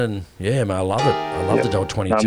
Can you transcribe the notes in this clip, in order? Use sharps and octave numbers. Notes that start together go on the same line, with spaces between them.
D#2 G4 G#4 A#4 D5 E5